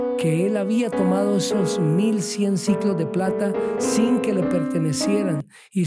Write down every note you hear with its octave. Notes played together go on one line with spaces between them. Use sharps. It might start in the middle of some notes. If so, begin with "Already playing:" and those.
Already playing: B3 C#4
B3 C#4
G#3 A#3
G3 A3
G3 A3
G#3 A#3
B3
A#3 C4
C4 D4
C#4 D#4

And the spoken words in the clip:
que él había tomado esos mil cien ciclos de plata sin que le pertenecieran y